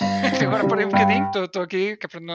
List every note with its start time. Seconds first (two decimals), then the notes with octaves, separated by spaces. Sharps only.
0.01 G2 F5
0.32 C4
0.62 G3
0.93 G2 G5